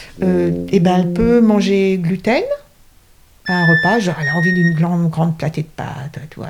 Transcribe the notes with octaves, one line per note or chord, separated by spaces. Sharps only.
F2
F3
A#3
A6
A#6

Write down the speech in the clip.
euh, et ben, elle peut manger gluten à un repas, genre elle a envie d'une grande, grande platée de pâtes, tu vois,